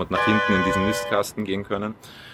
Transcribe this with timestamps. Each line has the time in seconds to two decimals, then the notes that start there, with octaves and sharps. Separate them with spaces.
0.15 B4 D5 G#5 C6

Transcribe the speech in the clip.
und nach hinten in diesen Nistkasten gehen können.